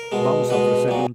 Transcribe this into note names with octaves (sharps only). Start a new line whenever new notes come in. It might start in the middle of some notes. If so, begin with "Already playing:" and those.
Already playing: A#4
B2 G#3
B2 G#3 B4
A#2 F#3